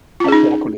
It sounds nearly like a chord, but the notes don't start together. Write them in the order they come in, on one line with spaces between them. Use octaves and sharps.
F4 C#4 G#4 D#4